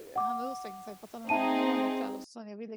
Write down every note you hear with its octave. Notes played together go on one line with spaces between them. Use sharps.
F#5 D6
C4 D#4 G#4 E5 A5 D#7